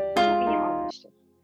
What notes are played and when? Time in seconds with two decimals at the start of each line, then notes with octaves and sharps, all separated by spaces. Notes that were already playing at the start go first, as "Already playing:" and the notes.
Already playing: G4 D5
0.16 G#3 F4
0.47 D#4